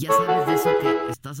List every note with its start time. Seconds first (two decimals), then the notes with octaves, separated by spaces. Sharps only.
0.09 A4 C#5
0.28 F#4 A4
0.47 E4 G#4
0.66 G#4 B4
0.85 E4 G#4